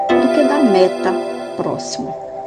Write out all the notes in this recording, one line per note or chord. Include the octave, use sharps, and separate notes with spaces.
B3 F4 E5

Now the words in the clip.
do que da meta próximo.